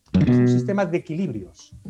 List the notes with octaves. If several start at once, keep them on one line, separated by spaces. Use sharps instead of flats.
F#2
D3
B2